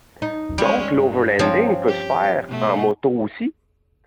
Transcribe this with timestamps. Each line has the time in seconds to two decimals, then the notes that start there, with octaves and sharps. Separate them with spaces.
0.22 D#4
0.58 G3 G#3 C#4 C#5
0.95 G2
1.39 F3 C4 C#4
1.87 G4
2.47 B2 A3